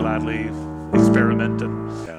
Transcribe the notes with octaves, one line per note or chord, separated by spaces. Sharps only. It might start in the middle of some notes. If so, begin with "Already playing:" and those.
Already playing: D#2 D#3 F#3
A1 A2 G3